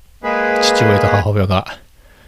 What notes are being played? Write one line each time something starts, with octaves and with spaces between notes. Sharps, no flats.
G#3 A#3 G#4 B4